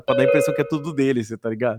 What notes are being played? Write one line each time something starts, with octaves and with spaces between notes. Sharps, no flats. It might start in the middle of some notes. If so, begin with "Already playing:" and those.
C#5
B4
A#4